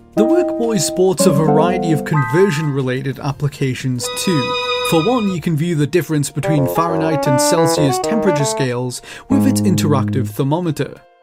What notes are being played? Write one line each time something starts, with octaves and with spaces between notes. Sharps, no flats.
E4 D#5 G5
F#3 G3 C#4 C#5 D5 C6
G3 B3 A4 C5 F5 F#5
A5 C6 D#6 G6 B6
B4 D#6
G3
F2
G#4
F#2
C#4
D4
E3
F2
F#4
D#3
D4
A3
G#2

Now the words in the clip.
The Workboy sports a variety of conversion related applications too. For one, you can view the difference between Fahrenheit and Celsius temperature scales with its interactive thermometer.